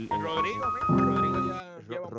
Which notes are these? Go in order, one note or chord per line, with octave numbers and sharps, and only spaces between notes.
A#5
C#6
D#6
D#6
F2 C3 G3
D#6
D#6
D#6